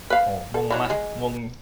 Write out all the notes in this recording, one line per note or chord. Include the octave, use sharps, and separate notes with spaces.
B4 F5
A4
E3 F#3 D#4
G#3